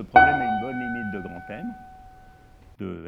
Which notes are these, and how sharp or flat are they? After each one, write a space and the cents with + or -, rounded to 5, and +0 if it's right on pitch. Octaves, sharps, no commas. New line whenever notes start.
F#5 +25